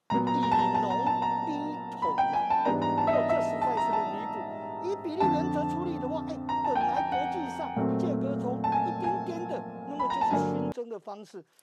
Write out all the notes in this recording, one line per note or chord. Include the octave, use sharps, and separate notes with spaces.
A#2 F#3 B3 A#5
A#5
A#5
A5
A#5
A5
A#5
A5
A#5
B5
G5
G#5
A5
G#2 E3 G3 B3 D4 A#5
A#5
A5
E5
D#5
E5
A5
A#5
A5
F2 D3 F3 A5
A#5
A5
G5
G#5
G5
F#5
A#2 F#3 A3 C4
A5
G#5
G#5
B5
A#5
A5
G2 D3 F#3 A#3 D4 G#5